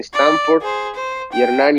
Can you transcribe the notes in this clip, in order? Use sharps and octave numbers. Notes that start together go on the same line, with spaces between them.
D5
G#4 C5
C5
G5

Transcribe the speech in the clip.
Stanford, e Hernán